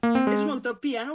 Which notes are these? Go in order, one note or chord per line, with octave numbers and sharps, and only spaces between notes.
A#3
C4
G#3